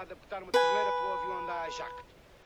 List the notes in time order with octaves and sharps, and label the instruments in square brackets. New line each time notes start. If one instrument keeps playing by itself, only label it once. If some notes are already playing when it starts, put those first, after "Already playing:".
[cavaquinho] B4 G#5